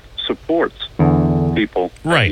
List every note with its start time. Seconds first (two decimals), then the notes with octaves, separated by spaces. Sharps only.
0.99 E2 D3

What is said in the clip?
supports people that Right.